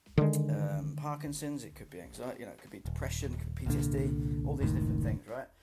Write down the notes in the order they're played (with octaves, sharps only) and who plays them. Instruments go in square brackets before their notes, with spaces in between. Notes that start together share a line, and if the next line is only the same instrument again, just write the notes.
[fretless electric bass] D3 D#3 G#3
[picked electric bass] D#1
C2 A#2 D3
F#1 C#2 A2 D#3